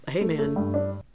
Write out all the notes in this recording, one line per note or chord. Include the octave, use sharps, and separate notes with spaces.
A3
A3
G2
D4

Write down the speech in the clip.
hey man